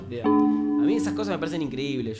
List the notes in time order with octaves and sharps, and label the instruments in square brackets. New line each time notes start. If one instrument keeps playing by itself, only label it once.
[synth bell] A3 D4